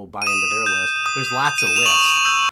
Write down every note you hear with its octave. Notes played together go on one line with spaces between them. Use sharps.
D#7
D#6 E7
G6
D#6
G6
D#7
E7
F7
C#6 F#7
E6 G6